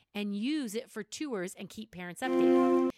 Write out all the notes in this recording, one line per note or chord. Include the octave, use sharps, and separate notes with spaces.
C4 F4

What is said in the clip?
and use it for tours and keep parents updated.